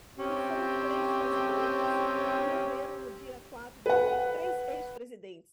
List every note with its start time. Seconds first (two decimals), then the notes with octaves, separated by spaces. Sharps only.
0.18 C4 C#4 G4
3.86 B4 F#5